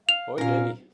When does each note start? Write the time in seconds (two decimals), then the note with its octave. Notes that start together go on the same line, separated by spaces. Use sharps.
0.09 F5 F7
0.38 A#2 C#4 A#4 F5